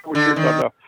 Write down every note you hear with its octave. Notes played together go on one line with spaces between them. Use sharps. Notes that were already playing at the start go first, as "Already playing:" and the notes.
D3
D#3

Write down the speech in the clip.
oskyddade